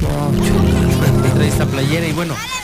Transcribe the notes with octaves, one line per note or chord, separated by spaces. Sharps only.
G2 C3 F3 G#3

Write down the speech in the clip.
No, chula. trae esta playera y bueno,